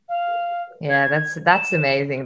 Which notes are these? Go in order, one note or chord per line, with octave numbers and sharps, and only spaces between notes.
F5
G#6
E7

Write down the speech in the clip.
Yeah, that's that's amazing.